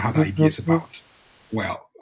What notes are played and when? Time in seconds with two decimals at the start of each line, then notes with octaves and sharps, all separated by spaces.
0.14 D#3
0.37 D#3
0.66 E3